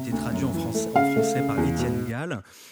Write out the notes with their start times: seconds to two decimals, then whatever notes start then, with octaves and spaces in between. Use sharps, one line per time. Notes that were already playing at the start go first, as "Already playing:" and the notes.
Already playing: C3
0.12 D2
0.33 F#2
0.54 E3
0.74 A3
0.95 C#3 F5
1.16 A3
1.37 C#3
1.57 E2
1.78 B2